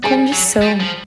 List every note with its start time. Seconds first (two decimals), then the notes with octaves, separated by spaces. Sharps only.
0.03 G3 G#4 G#5
0.32 F#3
0.62 G3
0.80 F3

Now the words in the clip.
condição,